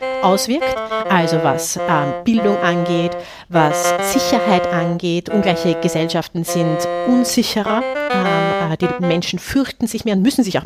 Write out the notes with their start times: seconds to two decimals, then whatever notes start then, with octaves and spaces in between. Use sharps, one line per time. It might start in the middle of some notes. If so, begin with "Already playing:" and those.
0.02 C4
0.61 C4
0.75 A3
0.90 A3
1.05 F3
1.20 E3
1.78 F3
2.37 F3
3.54 E3
3.69 F3
3.84 F3
3.98 G3
4.13 F3
5.30 E3
6.48 F3
7.66 A3
7.80 C4
7.95 D4
8.10 B3
8.24 G3
8.83 B3
9.02 C4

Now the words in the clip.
auswirkt, also was ähm, Bildung angeht, was Sicherheit angeht. Ungleiche Gesellschaften sind unsicherer ähm, äh, die Menschen fürchten sich mehr und müssen sich auch